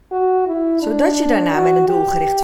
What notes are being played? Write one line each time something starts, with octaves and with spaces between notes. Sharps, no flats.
F#4
E4
D4
F#4
G4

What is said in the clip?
Zodat je daarna met een doelgerichte